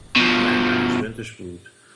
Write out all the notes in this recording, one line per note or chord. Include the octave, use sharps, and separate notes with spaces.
B2 F3